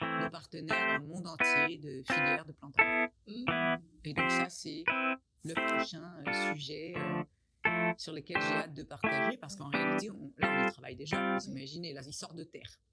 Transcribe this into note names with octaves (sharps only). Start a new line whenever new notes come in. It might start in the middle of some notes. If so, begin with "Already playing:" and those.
E3 A3 C4 E4
A3 C4 G4 C5
B3 E4 B4
C4 F4 B4
B3 E4 A4
E3 B3 E4
F3 C4 G4 C5
C4 E4 B4
A3 C4 E4 G4 C5
G3 D4 F4 A4
D3 F3 A3
F3 A3 E4 A4
E3 A3 D4 G4 C5
A3 E4 G4
E3 G3 B3 D4 G4
G3 C4 F4 A4 C5
G3 C4 F4